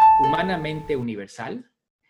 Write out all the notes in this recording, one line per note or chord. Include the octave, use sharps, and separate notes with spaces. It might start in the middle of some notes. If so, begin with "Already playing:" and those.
Already playing: A5
A4